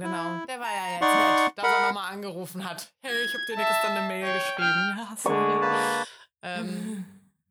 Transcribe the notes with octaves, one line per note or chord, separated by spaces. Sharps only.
E4
A#5
D#4 D5 F#5 C6 C#6
A#4 F#5 B5
G#6
E5 A5
C#5 G5
G5 F6
D3 G#3 C#6
A#3 B4 A5